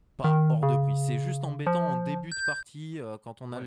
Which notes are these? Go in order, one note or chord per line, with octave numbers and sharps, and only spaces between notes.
D#3
C#3
F3
G6